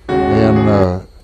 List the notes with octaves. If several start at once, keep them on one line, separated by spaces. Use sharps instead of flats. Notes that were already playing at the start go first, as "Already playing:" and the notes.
D#2 C#3 G#3 C#4 F#4
G#4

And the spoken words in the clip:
and uh,